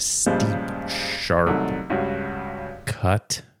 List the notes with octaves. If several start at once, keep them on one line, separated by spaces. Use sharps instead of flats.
G2 A#2 C#3 F3 G3 G#3
C2 D#3 F#3 A3
C#2 G2 F#4